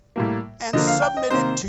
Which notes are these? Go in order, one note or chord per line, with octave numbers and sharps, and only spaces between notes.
A2 G3 A#3
D3 F3 A#3 D#5
F5
G5
D#5
C3 D#3 A#3 C5